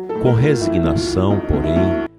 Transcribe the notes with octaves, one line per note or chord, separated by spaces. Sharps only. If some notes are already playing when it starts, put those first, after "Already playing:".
Already playing: F#3
A4
A2
A#4
A2
F4
E3 E4
D2
F4
E3
D2 D#4
D2
E4
D2